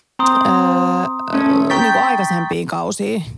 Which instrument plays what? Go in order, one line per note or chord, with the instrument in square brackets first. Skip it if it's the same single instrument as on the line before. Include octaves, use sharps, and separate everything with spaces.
[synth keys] C4 [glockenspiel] A#5 C6 D#6
[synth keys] A3 C#4
[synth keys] G5 G6 B6 [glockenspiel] A#5 C#6 A6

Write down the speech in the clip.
öö, niinku aikaisempiin kausiin,